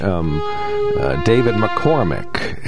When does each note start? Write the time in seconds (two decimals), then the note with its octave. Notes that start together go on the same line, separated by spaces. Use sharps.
0.26 G#4
1.13 F4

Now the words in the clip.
Um, uh, David McCormick